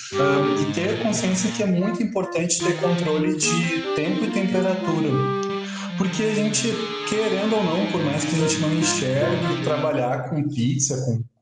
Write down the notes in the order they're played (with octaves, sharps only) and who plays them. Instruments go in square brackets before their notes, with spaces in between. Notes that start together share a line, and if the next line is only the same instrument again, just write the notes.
[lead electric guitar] G2 [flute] G4
[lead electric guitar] A#2
G#2
G#2
A#2
A#2
G#2
A#2
[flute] F4
F4
[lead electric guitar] D#3 [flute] F4
[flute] G4
[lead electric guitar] F3
[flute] D#4
[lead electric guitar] A#3 [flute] G#4
[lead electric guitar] C4
[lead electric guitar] D4 [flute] G4
[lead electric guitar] C4
[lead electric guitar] A#3 [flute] F4
[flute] G4
[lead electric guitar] G#3
[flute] F4
[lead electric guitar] G3 [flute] G4
[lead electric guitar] G3
F3
F3
D#3
D3
C3
[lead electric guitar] D3 [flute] G#4
[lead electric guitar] C3
A#2
G2
G#2
A#2
[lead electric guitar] G#2 [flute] A#4
[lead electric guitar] G#2
G2
[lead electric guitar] G#2 [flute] F4
[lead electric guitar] G#2
G2
G2
[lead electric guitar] G#2 [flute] F4
[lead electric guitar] C3 [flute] F4
[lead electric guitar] C3 [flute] G#4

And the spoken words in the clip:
Um, e ter consciência que é muito importante ter controle de tempo e temperatura. Porque a gente, querendo ou não, por mais que a gente não enxergue trabalhar com pizza, com